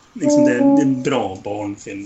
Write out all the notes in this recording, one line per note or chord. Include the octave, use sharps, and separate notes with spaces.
D4
C#4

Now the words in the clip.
Liksom det, det är en bra barnfilm.